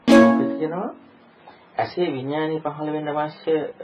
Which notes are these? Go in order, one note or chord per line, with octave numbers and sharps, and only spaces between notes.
A#3 C#4 E4 C#5